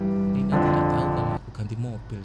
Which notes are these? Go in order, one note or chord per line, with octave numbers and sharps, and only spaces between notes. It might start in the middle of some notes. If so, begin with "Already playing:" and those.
Already playing: G2 E3 G3
F2 D3 F3